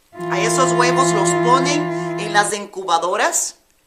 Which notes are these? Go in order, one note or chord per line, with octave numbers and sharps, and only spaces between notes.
E3 F4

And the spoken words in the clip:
a esos huevos los ponen en las incubadoras